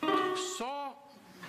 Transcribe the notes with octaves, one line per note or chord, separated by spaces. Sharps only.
D#4
G4
F#4